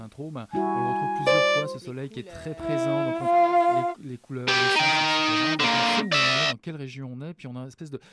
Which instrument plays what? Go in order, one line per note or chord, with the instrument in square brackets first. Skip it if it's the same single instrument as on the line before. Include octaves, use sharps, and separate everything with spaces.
[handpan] G3 E4 F#4 [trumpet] G#5
[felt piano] C5 [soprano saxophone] D5
[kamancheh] E4
F4 F5
[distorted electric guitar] B3 G4
D#4 G5
D3 A#3
D5 E5